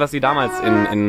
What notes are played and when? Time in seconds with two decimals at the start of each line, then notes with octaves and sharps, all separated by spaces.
0.24 D#4
0.39 F#4
0.52 F#4
0.63 F4
0.74 D#4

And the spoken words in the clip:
was sie damals in, in